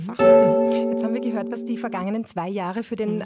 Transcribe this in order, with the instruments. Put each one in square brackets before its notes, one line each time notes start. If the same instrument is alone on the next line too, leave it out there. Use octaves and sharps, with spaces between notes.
[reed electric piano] A#3 B3 G4 [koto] A4 [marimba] C#5